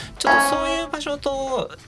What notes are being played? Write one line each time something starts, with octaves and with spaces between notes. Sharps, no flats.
C#4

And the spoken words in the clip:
ちょっとそういう場所と